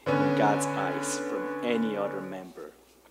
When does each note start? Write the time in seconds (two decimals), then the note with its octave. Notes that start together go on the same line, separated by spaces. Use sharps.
0.06 D3 B3 C#4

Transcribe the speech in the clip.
in God's eyes from any other member